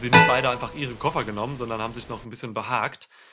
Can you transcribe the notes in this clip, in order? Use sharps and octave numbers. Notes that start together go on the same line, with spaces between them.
B4 A5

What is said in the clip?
sie nicht beide einfach ihren Koffer genommen, sondern haben sich noch ein bisschen behagt.